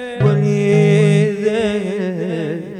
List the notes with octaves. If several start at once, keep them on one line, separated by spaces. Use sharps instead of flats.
C3
D3
D#3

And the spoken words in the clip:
بریده.